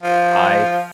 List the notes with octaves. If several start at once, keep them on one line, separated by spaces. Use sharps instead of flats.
F3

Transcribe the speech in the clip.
I